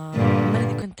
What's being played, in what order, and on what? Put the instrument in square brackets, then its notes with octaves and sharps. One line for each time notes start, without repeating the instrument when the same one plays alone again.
[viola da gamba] G2 A#2 D3